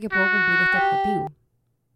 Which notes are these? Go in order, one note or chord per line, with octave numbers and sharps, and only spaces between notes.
F#4
G4